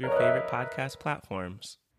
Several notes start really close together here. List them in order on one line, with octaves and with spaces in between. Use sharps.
A#4 C#5 D#5 B4 E5